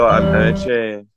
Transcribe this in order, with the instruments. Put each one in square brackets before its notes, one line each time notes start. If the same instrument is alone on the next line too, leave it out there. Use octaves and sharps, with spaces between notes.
[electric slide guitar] E2 E3 G3 D5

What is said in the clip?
לא, האמת ש...